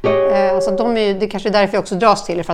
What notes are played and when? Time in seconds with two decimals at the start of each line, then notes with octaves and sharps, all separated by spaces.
0.04 G4 G#4 C#5 D#5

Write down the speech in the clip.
Eh, alltså de är, ju- det kanske är därför jag också dras till det, för